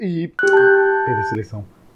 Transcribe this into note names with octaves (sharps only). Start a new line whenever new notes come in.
G4 F#6
A5 G6